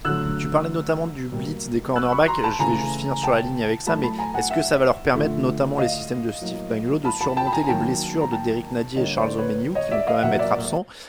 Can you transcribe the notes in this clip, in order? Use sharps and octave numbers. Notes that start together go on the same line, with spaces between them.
D3 F#3 A3 E6 F#6
B2 G3 A#3
E6 F#6
B5 C#6
A#5 C6
A5 B5
C#3 E3 A3 G#5 A#5
G5 A5
A2 F#3 A3 A5 B5
A5 B5
G#5 A#5
F#5 G#5
E5 F#5
D3 F3 A3
D#5 F5
A2 F#3 A#3
A5 B5
A5 B5
G5 A5
B5
G#5 A#5
G#5
D#3 F#3 A#3 G5 A5
A#5
G5 A5
D3 G3 A#3 C#5 D#5
C5 D5
B4 C#5
C#5 D#5
D5 E5
D#5 F5
B2 F#3 A#3 E5 F#5
D5 E5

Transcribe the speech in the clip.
Tu parlais notamment du blitz des cornerbacks. Je vais juste finir sur la ligne avec ça, mais est-ce que ça va leur permettre, notamment les systèmes de Steve Spagnuolo, de surmonter les blessures de Derek Nadier et Charles Omeniou qui vont quand même être absents?